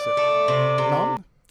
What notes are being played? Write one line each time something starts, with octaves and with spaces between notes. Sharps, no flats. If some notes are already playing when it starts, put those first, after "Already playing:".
Already playing: D5
A3
C3
C3